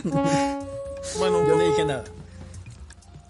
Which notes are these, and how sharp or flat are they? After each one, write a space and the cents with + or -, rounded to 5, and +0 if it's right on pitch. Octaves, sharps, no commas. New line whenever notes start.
C#4 +10
C#5 -5
G#4 +40